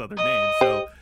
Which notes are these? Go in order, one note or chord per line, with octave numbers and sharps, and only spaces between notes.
D#5
G4 C5